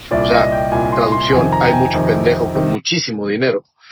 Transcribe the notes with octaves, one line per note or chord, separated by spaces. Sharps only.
C2 A#2 D5
D#5
G5
C2 A#2 G#5
C6
C6
F2 C3 D#3 G#5
A#5
G5
G#5
F2 C3 D#3
C3 D#3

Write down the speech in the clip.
o sea, traducción, hay mucho pendejo con muchísimo dinero